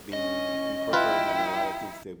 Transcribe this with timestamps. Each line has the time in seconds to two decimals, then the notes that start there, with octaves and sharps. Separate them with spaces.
0.13 C#4 D#5
0.93 E4 F4 B4 G5